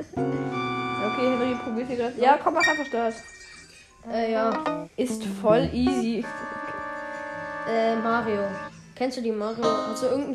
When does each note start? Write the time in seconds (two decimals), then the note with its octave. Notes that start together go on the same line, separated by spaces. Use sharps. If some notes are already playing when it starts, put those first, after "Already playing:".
0.17 A2 C#3 C4 F#4 A#4 F5 F#5
0.52 B2 D6
2.60 A#6 D7
4.05 A#3
4.35 C4
4.52 D#4 D#5
4.66 E3 D4 D#5
5.10 A3
5.25 G3
5.50 E3
5.64 D#2
5.87 F#4
6.23 D4 D#4 C#5 D5
9.63 C4 D#4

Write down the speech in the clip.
Ja, okay, Henry probiert hier gerade. Ja, komm, mach einfach das. Äh, ja. Ist voll easy. Äh, Mario. Kennst du die Mario? Hast du irgendein